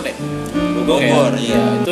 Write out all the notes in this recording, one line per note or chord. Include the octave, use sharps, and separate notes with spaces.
D3
F3 D4 D#4
C#3 B3
B2 G#3 A#3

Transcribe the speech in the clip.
deh. Bogor, ya? iya. Itu